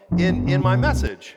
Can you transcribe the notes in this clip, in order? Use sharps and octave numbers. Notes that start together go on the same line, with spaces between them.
F#1 F3
F#1 B3
C#3 C#4
B2 B3
C#2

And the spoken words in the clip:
in in my message.